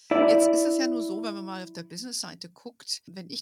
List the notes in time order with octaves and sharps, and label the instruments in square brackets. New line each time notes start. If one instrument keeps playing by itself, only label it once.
[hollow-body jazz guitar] E4 D5